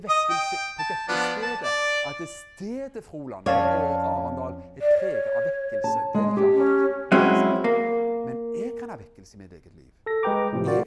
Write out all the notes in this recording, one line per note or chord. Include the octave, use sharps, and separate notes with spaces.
D#5 D#6
G5
A5
F3 B3 D4
A5
D5
F2 C#4 C#5 D5 F5 A5
D5
C#5
A5
G#3
G4
C#4
F#3 G#3 C4 C#4 E4
A#3
A4 A#6
G#3 G#4 B4 G5 A#5 D6
A2 C3 F3
F4 F#4 A#4 D5